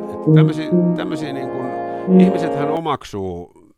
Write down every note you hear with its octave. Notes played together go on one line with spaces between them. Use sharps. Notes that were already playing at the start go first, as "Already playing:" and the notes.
Already playing: F2 F3 G#3
B2 D#3 A#3 D#4
F3
A#2 F3 G#3 C#4 F4
G#2 F3 F#3 A#3 C#4